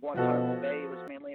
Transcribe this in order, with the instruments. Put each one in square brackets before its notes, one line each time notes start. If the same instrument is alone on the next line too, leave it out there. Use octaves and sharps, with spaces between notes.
[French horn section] B2 [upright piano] F3 B3 F#4 A4